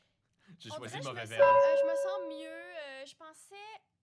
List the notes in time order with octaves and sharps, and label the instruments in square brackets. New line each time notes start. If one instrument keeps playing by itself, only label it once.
[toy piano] C#5 B5